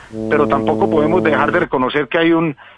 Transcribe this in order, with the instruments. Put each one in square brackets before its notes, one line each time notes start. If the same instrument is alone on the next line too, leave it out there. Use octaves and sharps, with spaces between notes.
[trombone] A2